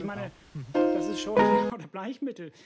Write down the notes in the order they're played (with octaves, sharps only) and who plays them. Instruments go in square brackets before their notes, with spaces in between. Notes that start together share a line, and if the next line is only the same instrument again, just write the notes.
[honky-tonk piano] D#4 F4 C5
[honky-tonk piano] G#3 B3 G#4 [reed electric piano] B4 A#5